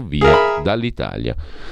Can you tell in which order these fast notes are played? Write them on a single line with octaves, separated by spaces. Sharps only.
G#4 A#4 E5 A#5 B5